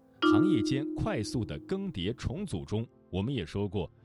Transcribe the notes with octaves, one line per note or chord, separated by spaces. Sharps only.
D#4 F4 D6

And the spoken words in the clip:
行业间快速的更迭重组中，我们也说过，